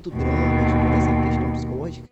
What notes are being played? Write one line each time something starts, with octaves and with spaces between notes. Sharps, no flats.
D#2 B2